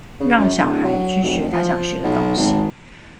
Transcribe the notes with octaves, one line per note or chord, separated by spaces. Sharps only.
C#3
F#2
D1
F#3
F1
F3
B1
G#1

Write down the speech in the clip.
让小孩去学他想学的东西，